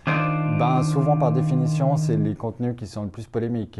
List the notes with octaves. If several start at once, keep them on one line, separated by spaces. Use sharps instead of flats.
D#3 D4 F4 C5 D5